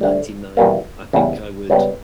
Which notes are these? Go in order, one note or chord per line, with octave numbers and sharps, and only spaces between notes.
D2 D3 G3
E2 B2 G3 A#3
E2 C#3 G3
C#2 C#3 G3 B3